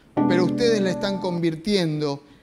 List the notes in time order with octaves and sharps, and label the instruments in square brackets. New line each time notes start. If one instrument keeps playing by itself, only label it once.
[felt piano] C3 G#3 B3 D4 D5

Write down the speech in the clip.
pero ustedes la están convirtiendo